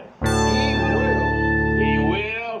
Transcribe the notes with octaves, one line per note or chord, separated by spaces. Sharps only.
D2 A2 A5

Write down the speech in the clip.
it. He will He will.